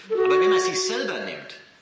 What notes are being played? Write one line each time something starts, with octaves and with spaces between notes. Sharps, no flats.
A4
F#4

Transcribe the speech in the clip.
Aber wenn man sie selber nimmt,